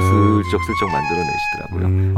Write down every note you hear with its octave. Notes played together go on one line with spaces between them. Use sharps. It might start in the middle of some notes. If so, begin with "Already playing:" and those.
Already playing: C#6
C6
C6
C6
C#6
A5
G#5